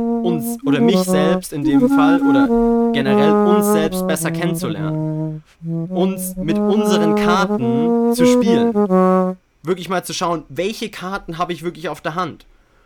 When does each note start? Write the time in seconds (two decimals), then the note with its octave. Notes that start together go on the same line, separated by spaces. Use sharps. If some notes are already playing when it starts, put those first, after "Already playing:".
Already playing: A#3
0.64 C#4
0.77 A#3
0.92 F#3
1.06 F#3
1.63 D#4
1.72 C#4
1.80 B3
1.89 C#4
2.20 C#4
2.48 A#3
3.04 G#3
3.90 F#3
4.19 E3
4.60 F#3
4.67 E3
4.75 D#3
5.61 E3
5.89 F#3
6.36 F#3
6.46 G#3
6.75 G#3
7.37 F#3
7.48 G#3
7.60 A#3
8.16 B3
8.45 A#3
8.73 G#3
8.88 F#3